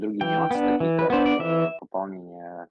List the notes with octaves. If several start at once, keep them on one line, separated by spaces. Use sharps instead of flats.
E3 G5
B3 D4
E3
B4
B3 D4 C5
D5
E3 E5